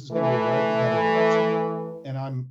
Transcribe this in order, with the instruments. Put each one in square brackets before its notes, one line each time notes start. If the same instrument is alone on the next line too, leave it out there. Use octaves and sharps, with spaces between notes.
[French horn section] E3 A3